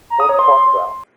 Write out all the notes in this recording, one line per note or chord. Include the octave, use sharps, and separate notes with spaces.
A#5
D#6
C#5
C6